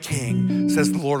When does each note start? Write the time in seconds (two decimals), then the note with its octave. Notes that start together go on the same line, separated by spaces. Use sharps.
0.12 B2
0.30 F#3
0.50 D4
0.69 F#3